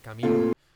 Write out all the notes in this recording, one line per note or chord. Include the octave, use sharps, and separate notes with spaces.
A#2 A3 C4 F4 A4